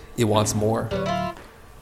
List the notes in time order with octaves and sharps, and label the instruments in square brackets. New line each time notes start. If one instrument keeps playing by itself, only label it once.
[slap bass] A2 C4 D4
[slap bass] D1 F#3 [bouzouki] G3 B3 C#5
[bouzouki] E4 F4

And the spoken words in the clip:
it wants more.